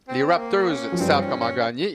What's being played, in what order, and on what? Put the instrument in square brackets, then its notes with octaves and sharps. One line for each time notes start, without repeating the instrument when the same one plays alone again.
[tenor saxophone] C4
A#3
C#4
[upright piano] F3
[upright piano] G2 G3 [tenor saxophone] C4
[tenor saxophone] C#4
C#4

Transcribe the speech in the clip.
Les Raptors savent comment gagner.